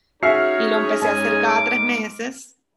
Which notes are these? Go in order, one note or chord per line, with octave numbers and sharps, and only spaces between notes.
C#4 D#4 F#4 G#4 C#5 E5 F6 C7
G#2 G#5
D6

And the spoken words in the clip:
Y lo empecé a hacer cada tres meses